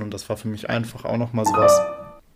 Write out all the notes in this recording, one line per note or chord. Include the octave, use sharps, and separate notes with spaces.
A5
D#6
D5